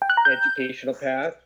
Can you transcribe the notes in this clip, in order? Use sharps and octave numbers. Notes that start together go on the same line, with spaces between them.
G5
F#6
A#5
G6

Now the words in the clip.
educational path.